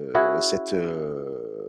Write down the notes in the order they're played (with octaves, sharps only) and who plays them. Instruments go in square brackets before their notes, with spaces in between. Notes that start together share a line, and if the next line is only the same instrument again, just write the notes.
[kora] C#4 E4 F#4 G#4